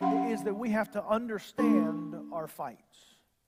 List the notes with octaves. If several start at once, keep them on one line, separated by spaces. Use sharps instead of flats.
F#3 C#4 G4 F5 F#5 C6
A3 D4 A#4 C6 C#6